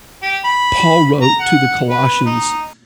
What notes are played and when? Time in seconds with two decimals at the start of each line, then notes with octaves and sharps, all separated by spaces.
0.22 G4
0.45 B5
1.22 A#5
1.40 F#5
1.90 B4
2.26 D#4